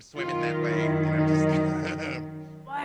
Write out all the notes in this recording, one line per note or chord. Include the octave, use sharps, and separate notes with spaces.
F#2 D#3 F4
E4
D#4